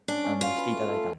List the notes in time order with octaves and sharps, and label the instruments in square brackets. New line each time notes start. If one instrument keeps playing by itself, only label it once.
[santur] C#4 [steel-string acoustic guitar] D4
[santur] C#4
[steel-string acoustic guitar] F4 [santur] F#4
[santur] B4
A3
A3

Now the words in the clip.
あのしていただいたん。